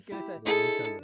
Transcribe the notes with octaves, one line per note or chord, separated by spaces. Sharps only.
E4 G4
D#4 E4 G#4 A4